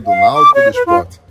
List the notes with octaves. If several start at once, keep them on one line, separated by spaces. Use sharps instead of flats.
F5
D6
C#5
B4
F4